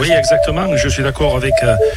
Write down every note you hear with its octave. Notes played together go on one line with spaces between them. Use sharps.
E5
D5
D5
D5
E5
D5
A4